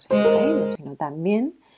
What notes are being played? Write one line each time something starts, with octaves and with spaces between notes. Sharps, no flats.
G#3 C5
A#4